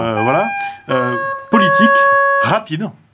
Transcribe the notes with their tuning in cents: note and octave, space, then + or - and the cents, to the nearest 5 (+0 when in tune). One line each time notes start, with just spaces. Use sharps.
G5 +35
C#5 -25
C#5 +5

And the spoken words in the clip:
Euh, voilà, Euh, politique, rapide.